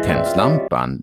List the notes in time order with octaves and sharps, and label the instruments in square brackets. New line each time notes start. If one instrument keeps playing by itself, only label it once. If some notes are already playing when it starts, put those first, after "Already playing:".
Already playing: [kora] E3 G#3
C4
[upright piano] D5 E5
[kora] F4
[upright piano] C#5 D#5
[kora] G3